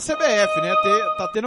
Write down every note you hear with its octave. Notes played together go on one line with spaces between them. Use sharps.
D#5 D#6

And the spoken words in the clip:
CBF, né? Te- tá tendo